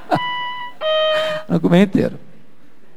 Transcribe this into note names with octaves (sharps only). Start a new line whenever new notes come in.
B5
D#5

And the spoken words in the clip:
não comer inteiro.